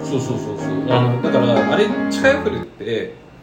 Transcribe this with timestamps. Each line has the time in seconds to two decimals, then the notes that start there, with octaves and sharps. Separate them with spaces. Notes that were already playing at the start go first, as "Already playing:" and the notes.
Already playing: C3 D#3 A#3 C#4
0.26 C3
0.58 D#3 A#3 C#4
0.91 A#2 A#4
1.24 G#3 C#4
1.34 A#4
1.56 A#2 G#4
1.89 G#3 C#4
2.22 F2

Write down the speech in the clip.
そうそうそうそう。あのだからあれチカヤフルって